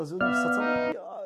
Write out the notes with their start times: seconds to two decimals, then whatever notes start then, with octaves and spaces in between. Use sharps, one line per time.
0.21 B3 D5 E5 F5 F6
0.58 D#4